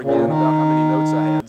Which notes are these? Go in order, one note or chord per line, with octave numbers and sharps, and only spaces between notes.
A#2 C#3
D#3